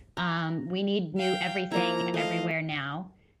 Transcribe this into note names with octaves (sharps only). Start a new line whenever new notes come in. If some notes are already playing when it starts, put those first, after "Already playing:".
A#5
F5 G5
F3 A#3 E4 A#5
A3 D#5 F5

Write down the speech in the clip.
Um, we need new everything everywhere now.